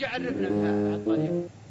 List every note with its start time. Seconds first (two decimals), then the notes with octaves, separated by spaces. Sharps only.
0.17 F2
0.28 F#2
0.34 G#2
0.39 G2
0.50 G#2
1.06 A2
1.17 D#3
1.28 F3